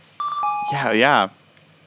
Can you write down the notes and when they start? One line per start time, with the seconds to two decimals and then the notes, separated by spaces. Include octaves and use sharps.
0.20 D6
0.32 D6
0.43 G#5